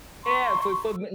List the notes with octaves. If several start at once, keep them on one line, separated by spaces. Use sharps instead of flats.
A#5 C6 C#6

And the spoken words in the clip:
É, foi, foi